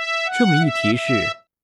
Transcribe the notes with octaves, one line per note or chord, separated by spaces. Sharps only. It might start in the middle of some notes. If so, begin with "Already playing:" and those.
Already playing: E5
F#5
E5
E5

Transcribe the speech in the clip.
这么一提示，